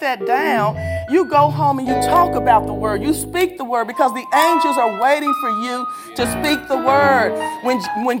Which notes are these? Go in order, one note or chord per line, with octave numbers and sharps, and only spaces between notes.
G4 A#4
A#3 G4
D3 E3
F2 E5 B6
F#6
A#2 D3
G#1 B4 D5 F#5
C6
D5 B5
E5
D#6
A#1
F#4
F#6
E4
G#2
G2
A3
D#4
A#5
B5
G#5